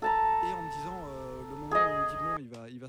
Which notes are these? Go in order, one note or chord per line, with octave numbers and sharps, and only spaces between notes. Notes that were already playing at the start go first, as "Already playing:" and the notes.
A4 A5 A#5
G#4 D#5